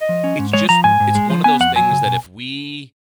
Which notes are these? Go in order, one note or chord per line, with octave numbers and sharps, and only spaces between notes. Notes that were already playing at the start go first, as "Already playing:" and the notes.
Already playing: D#5
F3
C#4
G#2
G#3 C#5
F3 A#5
G#2 G#5
G#2
G#3
F3
B3 G#5
F2 F#5
F#3 G#5
C#3
B2